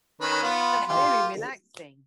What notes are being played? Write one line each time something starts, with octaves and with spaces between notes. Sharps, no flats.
D#3 C#4 B4
B3 F4
F4 G4